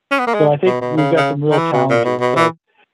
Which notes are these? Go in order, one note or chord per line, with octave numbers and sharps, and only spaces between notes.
C#4
B3
A#3
G#3
B2
B2
C#3
C#3
D#3
E3
B2
A#2
B2
B2
E3